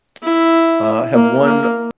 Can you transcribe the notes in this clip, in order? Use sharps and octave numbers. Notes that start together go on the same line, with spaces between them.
E4
A#3
A#3